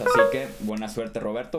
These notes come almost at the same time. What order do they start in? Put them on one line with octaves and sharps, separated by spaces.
B4 D#6 A#4 C#5